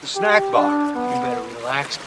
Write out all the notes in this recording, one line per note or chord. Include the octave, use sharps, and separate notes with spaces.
G4
D4
B3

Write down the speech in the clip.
the snack bar. You better relax,